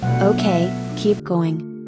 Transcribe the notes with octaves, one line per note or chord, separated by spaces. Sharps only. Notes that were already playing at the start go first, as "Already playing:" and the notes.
B2 F#3 A3 F#5
E5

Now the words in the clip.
Okay, keep going.